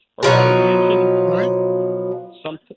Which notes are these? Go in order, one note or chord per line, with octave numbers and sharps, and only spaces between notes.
B2 F3 F#3 D#4